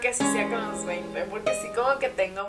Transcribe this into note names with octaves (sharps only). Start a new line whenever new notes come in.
E3 G3 G#3 C#4
D#5